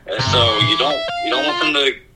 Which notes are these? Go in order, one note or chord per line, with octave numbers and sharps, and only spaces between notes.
C3
E3
E5
F5
D#4
F4